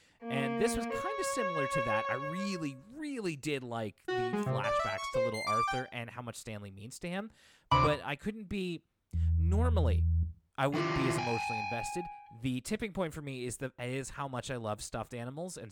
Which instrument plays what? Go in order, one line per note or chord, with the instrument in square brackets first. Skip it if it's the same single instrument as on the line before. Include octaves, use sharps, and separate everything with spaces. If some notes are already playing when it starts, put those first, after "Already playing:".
[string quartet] A#3
C#5
[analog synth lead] F#4
G#3
C3
D5
E5
C#6
C5
C7
D6
G5
[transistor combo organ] D2 C3 D6 [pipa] C#5 B5
[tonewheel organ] E2
[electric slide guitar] D#3 E4 F4 G4
G5 G#5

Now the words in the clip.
And this was kind of similar to that. I really, really did like the flashbacks to little Arthur and how much Stanley means to him. But I couldn't be Normally, I wouldn't be as emotionally invested. The tipping point for me is the is how much I love stuffed animals and